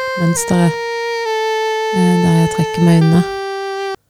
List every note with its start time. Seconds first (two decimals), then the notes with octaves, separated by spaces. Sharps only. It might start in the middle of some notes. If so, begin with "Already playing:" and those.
Already playing: C5
0.37 A#4
1.26 A4
3.02 G4